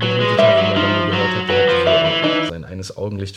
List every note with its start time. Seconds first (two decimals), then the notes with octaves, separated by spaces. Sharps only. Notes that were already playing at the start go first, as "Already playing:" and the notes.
0.02 F#3 B4
0.21 G#3
0.39 G3 E5
0.57 F#3
0.76 F3 D#4
1.13 F#3 F#4
1.50 F#3 B4
1.69 F3
1.87 E3 E5
2.06 E3
2.24 E3 D#4